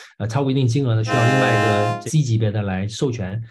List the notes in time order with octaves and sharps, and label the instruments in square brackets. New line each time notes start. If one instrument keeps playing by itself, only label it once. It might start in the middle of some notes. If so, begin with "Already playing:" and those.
[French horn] G#2 [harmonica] C4 F4